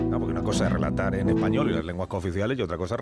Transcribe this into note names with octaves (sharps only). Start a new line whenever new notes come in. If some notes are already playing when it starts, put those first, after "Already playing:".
Already playing: A1 A2 E3 B3 F#4
C2 B2 F#3 B3
A2 E3 A3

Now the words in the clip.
Porque una cosa es relatar en español y las lenguas cooficiales y otra cosa es